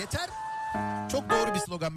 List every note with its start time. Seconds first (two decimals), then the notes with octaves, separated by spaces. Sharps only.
0.30 A5
0.74 G#2
1.30 F4 G#4 D#5 A5 A6